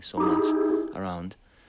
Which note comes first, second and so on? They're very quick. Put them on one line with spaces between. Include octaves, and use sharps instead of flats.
D#4 G4 G#4 E4